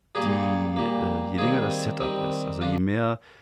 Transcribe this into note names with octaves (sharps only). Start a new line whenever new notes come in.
A#2 G3 A#3 F4 G#4
A#2 G3 A#3
D#3 G3 C4 F4 G#4
D#3 G3 C4
D3 D4 F4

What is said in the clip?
die, äh, je länger das Setup ist, also je mehr